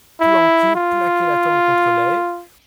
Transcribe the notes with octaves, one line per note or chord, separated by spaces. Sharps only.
E4
F4